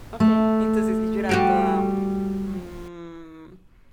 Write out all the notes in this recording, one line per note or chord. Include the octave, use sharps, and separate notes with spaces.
A3
G3 F#4 G4